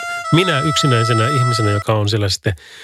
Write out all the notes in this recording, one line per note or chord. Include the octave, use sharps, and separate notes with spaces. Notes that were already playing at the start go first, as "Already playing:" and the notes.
Already playing: F5
E5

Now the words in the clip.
minä yksinäisenä ihmisenä, joka on siellä sitten